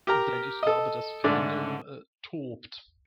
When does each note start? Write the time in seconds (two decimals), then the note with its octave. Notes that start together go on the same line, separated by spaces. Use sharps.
0.07 G4 A#4 A#5
0.63 A4 D#5
1.24 G#2 D3 A3 D5